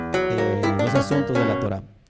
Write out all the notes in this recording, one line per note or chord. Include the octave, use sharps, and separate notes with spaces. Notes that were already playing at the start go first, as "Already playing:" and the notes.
Already playing: E2
F#3
A#3
G2 E4
D4
G2
C#4
A#3 C#4
B2 C#4